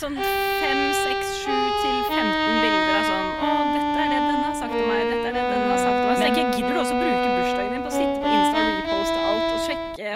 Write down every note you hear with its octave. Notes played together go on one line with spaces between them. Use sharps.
G4
G#4
D#4
D4
A#3
B3
B3
C#4
D4
D#4
E4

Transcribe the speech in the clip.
sånn 5, 6, 7 til 15 bilder av sånn Å, dette er det denne har sagt om meg. Dette er det denne har sagt om meg. Så Men- tenker jeg, Gidder du også bruke bursdagen din på å sitte på Insta, reposte alt og sjekke?